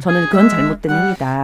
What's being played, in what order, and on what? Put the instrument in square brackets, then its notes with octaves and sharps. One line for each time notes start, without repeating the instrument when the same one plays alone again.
[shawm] G#4
[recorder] G#3 [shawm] E5
[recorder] G3 [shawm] F#5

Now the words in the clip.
저는 그건 잘못된 행위다.